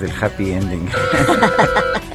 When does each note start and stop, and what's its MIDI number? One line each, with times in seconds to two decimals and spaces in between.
0.93 1.93 71
0.93 1.93 72
0.93 1.93 88
0.93 1.93 89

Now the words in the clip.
del happy ending.